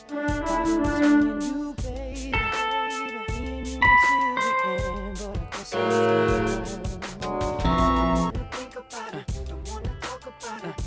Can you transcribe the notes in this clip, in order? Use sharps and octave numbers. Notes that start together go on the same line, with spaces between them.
D4
E4
D4
A4
B5
C5
A2 F#3 G#4 A#4 F5
D3 F#3 G#3 F#4
A#1 E3 F3 C4 E4 E5 A#5 C#6